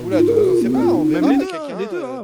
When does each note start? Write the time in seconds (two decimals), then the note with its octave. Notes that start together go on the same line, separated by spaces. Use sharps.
0.12 D#4
0.19 F4
0.28 A#4
0.37 G#4
0.44 F#4
0.54 F4
0.62 A#3
0.70 C4
0.82 F4
0.95 D#4
1.05 D#4
1.23 C#4